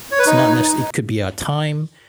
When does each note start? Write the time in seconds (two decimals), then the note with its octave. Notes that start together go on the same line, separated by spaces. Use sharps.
0.11 C#5
0.19 B4
0.26 D#4